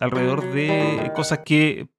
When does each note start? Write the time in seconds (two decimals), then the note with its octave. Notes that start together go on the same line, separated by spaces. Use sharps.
0.15 F#3
0.41 F#3
0.69 G3
0.80 A2
0.98 D#3
1.16 F#5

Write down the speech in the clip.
alrededor de cosas que